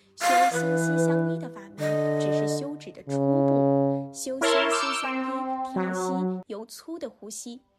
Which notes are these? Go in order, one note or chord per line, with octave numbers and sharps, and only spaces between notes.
F5
E3 B4
D3 D#5
C#3
E4 A#4 C#5 E5 A5 C6
D6 E6 F6 G6 C#7
C4
F#3